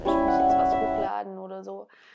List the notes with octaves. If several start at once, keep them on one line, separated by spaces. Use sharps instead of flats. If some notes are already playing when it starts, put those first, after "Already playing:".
G3 C#4 E4
F#5
F#5
E5
E5